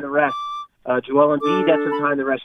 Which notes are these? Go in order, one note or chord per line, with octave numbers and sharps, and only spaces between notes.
D6
D4 A4 D6
B5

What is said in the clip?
to rest. Uh, Joel Embiid had some time to rest.